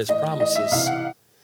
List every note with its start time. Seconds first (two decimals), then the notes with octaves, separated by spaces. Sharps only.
0.08 A2 E3 D#5
0.39 A2 E3 D#5
0.55 E5
0.71 C3 E3 F5
0.87 F#5